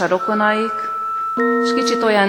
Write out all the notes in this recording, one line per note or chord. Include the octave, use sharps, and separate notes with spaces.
E6
B3 A#4 A#6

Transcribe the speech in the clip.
a rokonaik, és kicsit olyan